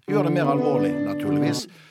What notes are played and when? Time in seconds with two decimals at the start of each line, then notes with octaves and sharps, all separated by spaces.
0.08 D3
0.41 B3
0.58 B3
0.75 D4
0.91 D4
1.25 D3
1.42 B2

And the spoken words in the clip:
gjør det mer alvorlig, naturligvis.